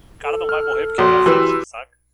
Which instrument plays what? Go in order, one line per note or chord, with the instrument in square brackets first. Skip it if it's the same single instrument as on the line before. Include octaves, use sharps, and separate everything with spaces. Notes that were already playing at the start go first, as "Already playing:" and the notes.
[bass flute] A4
[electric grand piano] F6
[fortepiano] A#1 [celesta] F#4 C#5 C6
[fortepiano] E3 [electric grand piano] G4 B4 E6